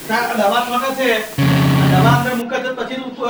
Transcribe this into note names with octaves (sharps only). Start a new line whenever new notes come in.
F2 C#3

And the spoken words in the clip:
દવા છોટે છે. આ દવા અંદર મૂકે છે પછી